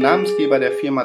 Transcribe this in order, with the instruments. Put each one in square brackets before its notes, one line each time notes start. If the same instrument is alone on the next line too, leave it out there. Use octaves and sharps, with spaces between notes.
[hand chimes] G#4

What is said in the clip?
Namensgeber der Firma